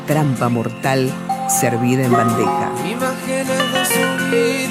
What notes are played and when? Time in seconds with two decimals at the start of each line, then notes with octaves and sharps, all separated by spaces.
1.29 G5
2.10 F#4 G4 F5 D#6
2.43 G#5 B5
3.60 D5
3.75 F#4
3.90 A#4
4.03 F#6
4.18 F#6
4.32 A#4
4.50 C#5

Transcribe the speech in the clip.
trampa mortal servida en bandeja. Imágenes de subir,